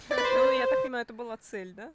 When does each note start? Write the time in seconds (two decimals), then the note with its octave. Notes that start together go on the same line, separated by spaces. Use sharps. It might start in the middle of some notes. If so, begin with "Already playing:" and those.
0.11 D5
0.18 B4
0.24 C5